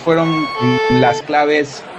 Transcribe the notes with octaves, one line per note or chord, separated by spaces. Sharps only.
C#6
A4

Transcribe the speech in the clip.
fueron las claves